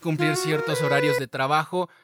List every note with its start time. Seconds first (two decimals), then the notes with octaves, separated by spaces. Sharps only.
0.18 F4
0.35 F#4
0.52 A#4
0.70 C#5
0.73 B4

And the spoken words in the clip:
cumplir ciertos horarios de trabajo.